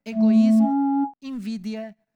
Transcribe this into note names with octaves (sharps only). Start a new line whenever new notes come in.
A3
C#4